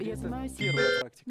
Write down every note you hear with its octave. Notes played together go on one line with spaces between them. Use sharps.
C2
C#3 C7 G7
G1 G#4 B4 C5 F6 G6 A6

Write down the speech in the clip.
Или я это занимаюсь им первая третий- практика?